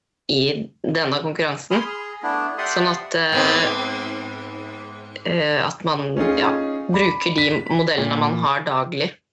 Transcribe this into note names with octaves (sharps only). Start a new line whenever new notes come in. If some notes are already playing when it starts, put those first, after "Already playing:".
G#5 B5 C6 D#6 F6
G#4
A3 B3 D4 E4
G4 D5 E5 F#5 C6 D#6
G#2 B3 C4
C#4 D#4 F4 G#4
D5 B5
B6
A#2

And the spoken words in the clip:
i denne konkurransen. Sånn at, eh, at man ja, bruker de modellene man har daglig